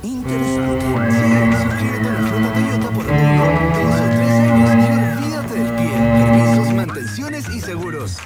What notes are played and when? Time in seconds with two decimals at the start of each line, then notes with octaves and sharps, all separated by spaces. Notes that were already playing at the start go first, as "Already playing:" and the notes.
0.24 C3
0.94 A#2
1.66 A2
3.07 D3
3.41 E3
3.78 A#2
5.19 A2
5.54 A#2
5.90 A#2